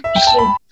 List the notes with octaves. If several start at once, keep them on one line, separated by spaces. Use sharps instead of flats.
E5
G5
A5
B5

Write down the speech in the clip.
是，